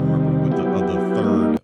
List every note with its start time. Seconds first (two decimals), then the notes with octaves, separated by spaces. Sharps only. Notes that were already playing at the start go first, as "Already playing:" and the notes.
Already playing: C3 D#3 G3
0.51 F#3 B3 E4 G4
1.22 G3 A#3 D#4